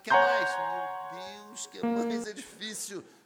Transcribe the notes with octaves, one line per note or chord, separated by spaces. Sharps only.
C#5 F#5 G#5 A#5 C6 G6
A#3